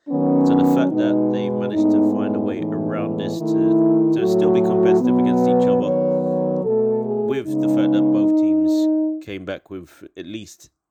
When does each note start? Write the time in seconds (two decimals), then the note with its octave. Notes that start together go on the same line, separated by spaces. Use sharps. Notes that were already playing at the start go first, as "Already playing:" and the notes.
0.09 D#3 F#3 B3 C#4
0.91 B2 G#3 B3 D#4
1.73 A2 G#3 B3 D#4
2.14 D#4
2.55 A2 E3 G#3 B3 D#4
2.96 E4
3.37 D#3 A3 E4
4.19 A2 F#3 A3 F#4
5.01 B2 F#3 B3
5.83 D#3 F#3 B3 C#5
6.24 C#5
6.64 B2 A3 A4
7.05 G#4
7.46 C#3 G#3 B3 D#4